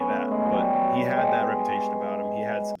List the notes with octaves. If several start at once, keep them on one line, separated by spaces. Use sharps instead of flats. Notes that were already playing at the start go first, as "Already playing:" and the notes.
Already playing: B3 C#4
A3
G#3
F#3
G3
F#3
G3
G#3